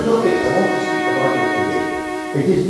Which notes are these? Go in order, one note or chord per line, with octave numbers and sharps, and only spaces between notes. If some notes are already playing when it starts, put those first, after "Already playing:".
D#4 F#4